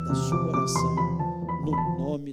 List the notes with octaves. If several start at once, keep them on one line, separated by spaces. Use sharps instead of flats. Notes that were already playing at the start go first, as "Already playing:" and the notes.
Already playing: E2 E6
C3
F3 D6
C3 D6
E2 C6
F3 B5
F3 A5
E2
B5
E2
B5
A5
F3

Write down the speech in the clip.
da sua oração, no nome